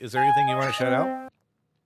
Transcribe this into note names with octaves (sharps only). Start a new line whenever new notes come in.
G#5
D#5
C4